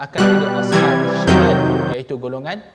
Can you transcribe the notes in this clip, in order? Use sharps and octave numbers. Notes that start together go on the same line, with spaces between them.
B2 G3 F#6
C3 E3 G3 G#6
F2 C3 D#3 F#3 G6